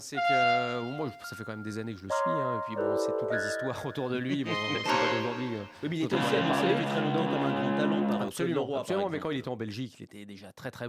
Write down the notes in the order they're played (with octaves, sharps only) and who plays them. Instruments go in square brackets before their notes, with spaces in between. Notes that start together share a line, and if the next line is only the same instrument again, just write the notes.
[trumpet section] F5
[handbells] F6
C#5 D#5 A#5 C6 D6 F6
E4 G4 A4 B4 C5 D5
D#5 F6 F#6 G#6 A6
[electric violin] D#5 C6
[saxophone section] D#2 [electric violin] C5 C#5 [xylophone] A5 A#5
[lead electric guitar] C#2 C#3